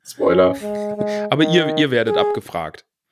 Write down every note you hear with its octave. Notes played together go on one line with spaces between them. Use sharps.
C#4
G#3
G#3
D#3
G#4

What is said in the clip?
Spoiler. Aber ihr, ihr werdet abgefragt.